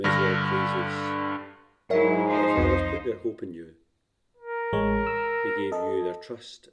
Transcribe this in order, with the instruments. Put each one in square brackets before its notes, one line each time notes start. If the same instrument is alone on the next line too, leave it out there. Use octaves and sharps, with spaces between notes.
[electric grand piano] G2 D3 F6 A#6
[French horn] G#2 [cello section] F#3 E4 [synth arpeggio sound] A#4 C#5 E5
[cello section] F3 D#4 C5
[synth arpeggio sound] C2 F2 C4
[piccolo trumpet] A#4
[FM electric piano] A1 G#3 C#5
E6
A4 D#5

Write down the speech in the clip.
Israel praises. Our fathers put their hope in you. They gave you their trust,